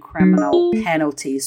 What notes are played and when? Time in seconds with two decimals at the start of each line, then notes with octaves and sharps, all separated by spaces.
0.20 F#3
0.38 D#5
0.53 F4
0.73 A3